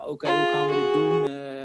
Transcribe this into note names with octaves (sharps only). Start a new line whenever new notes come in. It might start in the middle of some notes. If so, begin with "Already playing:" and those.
F4 G#4
F#4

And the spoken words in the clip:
oké, okay, hoe gaan we dit doen?